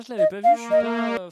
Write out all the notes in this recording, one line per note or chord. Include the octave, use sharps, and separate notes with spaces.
D#5
A#3 F5
D#5